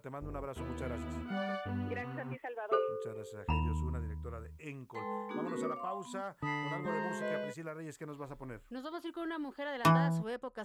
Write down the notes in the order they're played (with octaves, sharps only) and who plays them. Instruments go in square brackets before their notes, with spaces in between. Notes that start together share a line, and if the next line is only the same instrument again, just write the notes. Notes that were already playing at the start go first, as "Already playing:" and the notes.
[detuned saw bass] F#1
[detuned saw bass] D#2 [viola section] B3 E4
[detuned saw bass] G3 [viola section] D5 F#5
[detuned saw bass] G2 [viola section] B3
[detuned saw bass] C3
[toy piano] G4 A4 C5
[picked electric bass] D#2 [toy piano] A#5 B5
[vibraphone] G#3 A4 B4 G5 A5 C6
A#3 B3 D4 D#4 F#4 G#4
A3 B3 C#4 F#4 A#4 B4
C#5 D6
F5 C6
B3
[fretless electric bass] D3 [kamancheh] A5 B5 [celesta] D#6 C7
[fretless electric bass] G#3 [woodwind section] A3 F#4 C5 [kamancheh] A#5
[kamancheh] B4 [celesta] D#5
[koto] E3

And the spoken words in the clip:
Te mando un abrazo. Muchas gracias. Gracias a ti, Salvador. Muchas gracias a Heidi Osuna, directora de ENCOL. Vámonos a la pausa con algo de música. Priscila Reyes, ¿qué nos vas a poner? Nos vamos a ir con una mujer adelantada a su época.